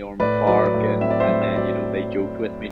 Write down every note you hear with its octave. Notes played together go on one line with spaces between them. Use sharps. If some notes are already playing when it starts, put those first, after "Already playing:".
A2 B4 D5
F#3 B4 D5
A2
C4 E5
D5
C5 E5
A2
E5
F#3 D5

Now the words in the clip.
Ormeau Park and and then, you know, they joked with me